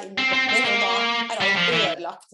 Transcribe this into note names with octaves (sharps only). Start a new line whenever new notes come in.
C4
C4
C4
A#3
G3
F3
E3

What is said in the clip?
inn i kroppen min, og da er alt ødelagt.